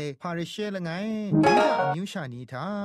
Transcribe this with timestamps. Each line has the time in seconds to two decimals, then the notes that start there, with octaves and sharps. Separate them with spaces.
1.31 D#3 G#3 D#4
1.43 C#4 F4 G#4 G#5
1.57 A#3 A#4 D#5
1.79 C#5 F#5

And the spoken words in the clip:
พาเรเชละไงยูดาอมิวชานีทา